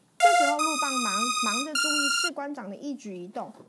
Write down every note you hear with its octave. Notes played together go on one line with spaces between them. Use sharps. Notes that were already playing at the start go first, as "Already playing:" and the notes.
F5
D#6
F6